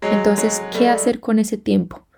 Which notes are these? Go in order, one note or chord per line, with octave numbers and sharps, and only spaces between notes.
F#3 G#3
F#3 G#3
G3 A3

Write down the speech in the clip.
Entonces, ¿qué hacer con ese tiempo?